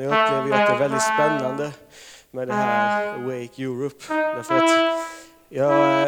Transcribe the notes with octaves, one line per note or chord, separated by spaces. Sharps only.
A3
G#3
A3
G#3
D#4
E4
E4